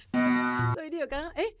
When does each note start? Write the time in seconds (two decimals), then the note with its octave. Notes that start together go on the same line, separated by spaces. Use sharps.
0.14 B2 B3
0.59 A#2